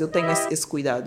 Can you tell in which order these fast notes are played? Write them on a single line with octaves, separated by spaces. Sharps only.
D#5 E4 E5 G4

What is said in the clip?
Eu tenho esse, esse, cuidado.